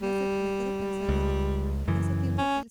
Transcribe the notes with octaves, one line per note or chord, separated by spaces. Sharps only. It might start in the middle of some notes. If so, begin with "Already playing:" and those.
G3
C#2
F#2 C#3 E3
C#4